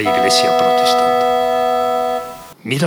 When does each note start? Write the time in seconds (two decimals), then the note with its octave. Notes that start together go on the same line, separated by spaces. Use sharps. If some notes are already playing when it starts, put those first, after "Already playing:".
0.05 B3 E5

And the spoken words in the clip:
iglesia protestante. Mira